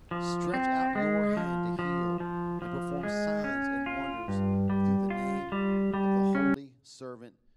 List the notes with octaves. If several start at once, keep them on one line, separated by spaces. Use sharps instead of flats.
F3
C4
G#3
F3
F3
F3
F3
G#3
C#4
F4
G2
G3
F4
G3
G3
C#4